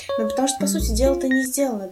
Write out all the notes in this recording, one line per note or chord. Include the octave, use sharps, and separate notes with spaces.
C#5
G5
G3
A#1
F4
A#6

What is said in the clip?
Ну потому что, по сути, дело-то не сделано.